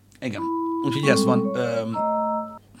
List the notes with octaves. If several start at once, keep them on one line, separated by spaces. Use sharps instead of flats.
E4 B5
G3 G#3 C4 A4 C#6
C#5
A3 D#5 A#5 E6